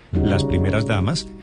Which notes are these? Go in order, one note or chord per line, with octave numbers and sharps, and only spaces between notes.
C#3 G3 D#4 F#4